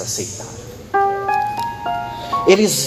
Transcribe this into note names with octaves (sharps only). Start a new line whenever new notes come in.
G4
G#5
A#5
F5
C#6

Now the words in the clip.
aceitaram. Eles